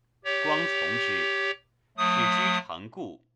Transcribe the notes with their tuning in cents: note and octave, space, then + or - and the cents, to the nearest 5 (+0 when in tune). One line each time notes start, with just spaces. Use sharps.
G4 +0 C#5 +25
F#3 -40 A3 +5 D#6 +0